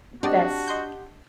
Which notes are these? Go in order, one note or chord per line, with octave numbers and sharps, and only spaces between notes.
C4 D4 F#4 G4 D5 D#5 F#5
D#5 C6 G6